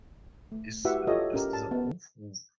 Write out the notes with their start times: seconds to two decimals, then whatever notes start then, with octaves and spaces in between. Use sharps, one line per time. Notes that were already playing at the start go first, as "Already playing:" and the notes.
0.52 A3
0.85 E4 F#4 G4 B4 E5 F#5
1.07 F4 G4 A4 C#5 D#5 E5
1.34 C#4 G4 A#4
1.53 A5
1.71 B3